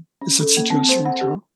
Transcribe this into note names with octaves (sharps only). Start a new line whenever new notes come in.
C#4
A4
A#3
C4
C5
F#5
G4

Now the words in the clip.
de cette situation, tu vois?